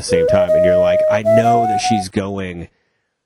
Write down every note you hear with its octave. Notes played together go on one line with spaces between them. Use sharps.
B4
D#5
D#5
E5
F5
F#5
F#5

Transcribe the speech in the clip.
same time and you're like I know that she's going